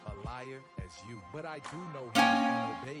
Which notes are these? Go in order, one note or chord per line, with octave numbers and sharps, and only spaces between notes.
A#3 C#4 D#5 G5 G#5